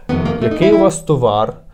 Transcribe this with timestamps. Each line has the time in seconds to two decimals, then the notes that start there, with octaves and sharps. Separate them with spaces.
0.09 F2 C3 D#3 B3
0.25 A#3
0.42 A3
0.51 D#4
0.62 E4
0.72 E4